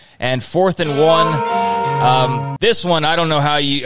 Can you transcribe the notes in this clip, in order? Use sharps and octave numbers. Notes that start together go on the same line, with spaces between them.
A3
C5
A#4
G3 F5
C#3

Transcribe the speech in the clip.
And fourth and one, um, this one, I don't know how you.